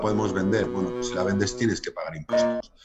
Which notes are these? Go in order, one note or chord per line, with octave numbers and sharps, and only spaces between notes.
B2
A#2 D#5 D6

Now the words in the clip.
podemos vender. Bueno, si la vendes tienes que pagar impuestos.